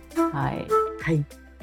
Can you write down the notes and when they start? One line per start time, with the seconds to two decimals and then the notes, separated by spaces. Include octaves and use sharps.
0.16 E4
0.69 A4